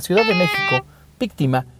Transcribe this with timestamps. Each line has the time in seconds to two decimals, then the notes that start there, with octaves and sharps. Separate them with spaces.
0.18 A4
0.31 G#4
0.55 G4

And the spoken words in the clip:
Ciudad de México, víctima